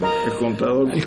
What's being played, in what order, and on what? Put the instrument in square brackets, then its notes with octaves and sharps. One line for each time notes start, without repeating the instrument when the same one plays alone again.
[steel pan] A#4 D#5 A#5